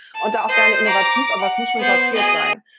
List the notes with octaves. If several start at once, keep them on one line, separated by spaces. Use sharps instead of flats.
A5
C5 D#5
A#5 D6
F#5
B3 C5
G#4 D#5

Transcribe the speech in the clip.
und da auch gerne innovativ, aber es muss schon sortiert sein.